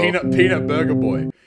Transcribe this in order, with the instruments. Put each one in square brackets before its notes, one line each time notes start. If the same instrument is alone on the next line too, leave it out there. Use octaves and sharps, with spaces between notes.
[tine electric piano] A2 F#3 C4 [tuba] C3
[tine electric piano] D#3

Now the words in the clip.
Peanut Peanut Burger Boy.